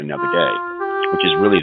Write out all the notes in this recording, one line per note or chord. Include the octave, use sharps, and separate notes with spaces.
F4
G4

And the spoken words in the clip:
another day, which is really